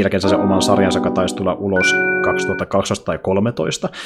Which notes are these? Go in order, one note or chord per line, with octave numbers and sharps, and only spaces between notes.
B2 G3 B3 D4 D#4
E2 C#3 F#3 F#6 D7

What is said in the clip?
jälkeen se oman sarjansa, joka taisi tulla ulos 2012 tai 2013,